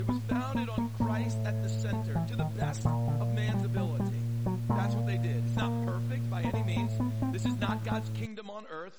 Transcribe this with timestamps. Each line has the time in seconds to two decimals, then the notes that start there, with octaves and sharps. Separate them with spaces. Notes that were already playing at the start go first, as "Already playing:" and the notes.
Already playing: A2
0.09 B3
0.31 B3
0.55 A#3
0.78 A#3
1.00 A2 A#3
1.93 A3
2.15 E3
2.39 D#3
2.62 D3
2.85 A#2 D#3
3.08 D3
3.48 G#3
3.54 G3
3.77 G3
4.00 G3
4.46 F#3
4.69 A#2 G#3
5.57 A3
5.62 A#3
6.44 A#3
6.53 A2 A3
6.77 A#3
7.00 B3
7.22 C4
7.45 B3
7.62 A#3
7.69 A3
7.91 A3